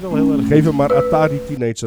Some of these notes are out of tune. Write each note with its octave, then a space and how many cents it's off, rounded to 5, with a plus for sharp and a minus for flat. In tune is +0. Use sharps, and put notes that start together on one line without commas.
A3 +0 C#4 +0
B4 +0 E6 -10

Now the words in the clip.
wel heel erg Geef hem maar Atari Teenage